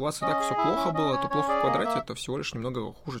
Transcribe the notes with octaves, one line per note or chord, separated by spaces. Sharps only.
C#4 D#5
G#4
E4 E5
C#4
C#4 D#5
C#4 C#5
C#4 C#5
G#4 D5
A#3 D#5
A#3 E5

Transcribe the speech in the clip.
вас и так все плохо было, то плохо в квадрате это всего лишь немного хуже,